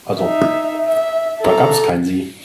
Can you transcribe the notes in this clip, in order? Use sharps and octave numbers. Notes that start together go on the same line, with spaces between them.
D#4 E5
E5
A4 A#5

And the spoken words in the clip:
Also da gab es kein Sie.